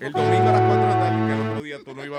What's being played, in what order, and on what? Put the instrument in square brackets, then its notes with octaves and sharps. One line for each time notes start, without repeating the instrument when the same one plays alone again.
[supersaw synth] A2 A3 [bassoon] F#4